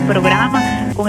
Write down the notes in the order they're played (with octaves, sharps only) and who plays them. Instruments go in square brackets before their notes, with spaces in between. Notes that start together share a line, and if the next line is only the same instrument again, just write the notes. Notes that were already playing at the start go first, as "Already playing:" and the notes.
Already playing: [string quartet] C#3 F#3 C4
G#5 C6
A2 G#3 C4 F#5 A5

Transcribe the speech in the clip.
programa con